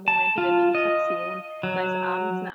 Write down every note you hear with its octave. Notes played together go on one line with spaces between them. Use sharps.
A5
F4
D#5
F#3